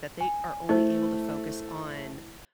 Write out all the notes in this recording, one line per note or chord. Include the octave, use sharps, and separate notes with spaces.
G#5
A3 E4 C5